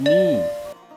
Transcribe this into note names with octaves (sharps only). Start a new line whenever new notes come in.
D5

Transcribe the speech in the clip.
نی.